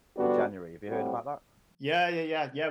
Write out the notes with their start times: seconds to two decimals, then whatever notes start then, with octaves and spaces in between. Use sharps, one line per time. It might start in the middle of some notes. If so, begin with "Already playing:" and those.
0.16 D3 G3 B3 D4 F#4
0.88 A2 G3 C4 F#4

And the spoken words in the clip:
in January. Have you heard about that? Yeah, yeah, yeah, yeah.